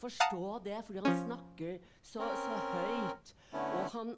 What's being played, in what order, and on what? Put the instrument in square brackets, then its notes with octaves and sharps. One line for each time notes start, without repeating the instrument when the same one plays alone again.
[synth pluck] F5 F#5 A5 A#5 D#6 F6
F3 C#4
[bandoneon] C4 C#4 A#4
D3 A3 B3 C#4 E4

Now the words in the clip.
forstå det, fordi han snakker så, så høyt. Og han,